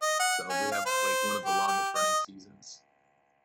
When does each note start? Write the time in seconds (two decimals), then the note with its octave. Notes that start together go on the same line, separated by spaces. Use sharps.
0.02 D#5
0.20 F#5
0.50 C#4
0.72 F5
0.85 C5
1.45 G4
1.68 G4
1.95 D#5